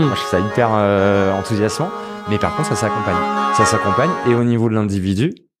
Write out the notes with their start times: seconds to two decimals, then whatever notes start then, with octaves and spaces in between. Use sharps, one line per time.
0.01 F#4 G#4 C#5
0.18 F#4
0.34 G#3
0.49 G#3 A#4 D#5
0.65 G#3
0.81 G#3
0.97 A#3 C#5 F#5
1.13 A#3 C#5 F#5
1.29 A#3 G#4 C#5
1.44 A#3 F#4 A#4
1.61 A#3
1.68 G#4
1.77 A#3
1.92 G#3
2.08 G#3
2.25 G#3
2.41 G#3
2.56 F#4
2.72 G#3
2.88 C#4 F#4
3.03 G#3
3.13 G#4
3.20 C#4
3.36 F#4 G#4 C#5
3.52 C#4
3.59 A#4 D#5
3.68 F#4
3.83 F#4 G#4 C#5
3.99 A#3
4.07 F#4 A#4
4.15 C#4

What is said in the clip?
Moi, je trouve ça hyper euh, enthousiasmant. Mais par contre, ça s'accompagne. Ça s'accompagne et au niveau de l'individu